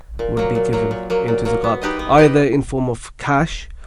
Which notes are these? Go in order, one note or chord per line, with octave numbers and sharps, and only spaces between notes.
A#2
F#3 A#3
A#2
F#3 A#3
A#2
F#3 A#3
A#2
F#3 A#3
B3
D#4 G4 B4 D#5
B3
D#4 G4 B4 D#5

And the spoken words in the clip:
would be given into zakat, either in form of cash,